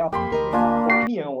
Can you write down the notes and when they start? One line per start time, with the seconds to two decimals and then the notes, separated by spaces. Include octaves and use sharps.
0.12 F2 G#2 A#3 G4 B5 C6
0.30 D2 A#4 D#5
0.53 A#3 D4 F4 G#5
0.90 F#4 D5 C7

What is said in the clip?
a opinião